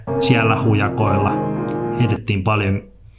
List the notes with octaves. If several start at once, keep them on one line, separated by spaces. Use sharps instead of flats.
C3 A#3 C#4
D#3
C3
F3
C#4
C3 G#3 C4
D#3
A#2
F3